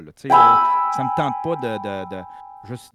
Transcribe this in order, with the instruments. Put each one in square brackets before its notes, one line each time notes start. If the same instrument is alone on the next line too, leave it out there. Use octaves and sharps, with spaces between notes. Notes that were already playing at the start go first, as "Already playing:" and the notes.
[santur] G5 G#5 B5 E6